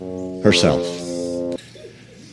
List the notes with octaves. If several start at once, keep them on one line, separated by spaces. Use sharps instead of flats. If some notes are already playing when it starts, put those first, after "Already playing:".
Already playing: F#2
F2
F2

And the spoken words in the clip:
herself.